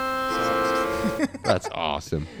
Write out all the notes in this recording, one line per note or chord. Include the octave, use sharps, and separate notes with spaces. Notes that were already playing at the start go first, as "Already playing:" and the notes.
Already playing: C4
A2 F3 A#3
C#4